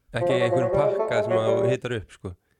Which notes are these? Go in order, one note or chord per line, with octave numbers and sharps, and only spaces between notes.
F3
F#3
F#3
F3
F#3
G3
G#3
A3
G#3
F#3
G3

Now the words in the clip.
Ekki einhverjum pakka sem að þú hittar upp, sko.